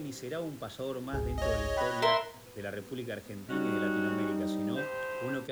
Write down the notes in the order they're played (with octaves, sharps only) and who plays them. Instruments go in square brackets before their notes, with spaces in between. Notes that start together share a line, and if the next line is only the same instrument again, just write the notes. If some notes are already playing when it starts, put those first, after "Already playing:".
[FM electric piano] G#1 C#2 G#4
[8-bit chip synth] C#5 D#5
[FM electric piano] G5 B5 F#6
[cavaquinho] A#4 [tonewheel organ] E5 C6
[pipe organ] G3 D#4 [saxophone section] C#4 F#4
[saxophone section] G2 G4 C5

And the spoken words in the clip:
ni será un pasador más dentro de la historia de la República Argentina y de Latinoamérica, sino uno que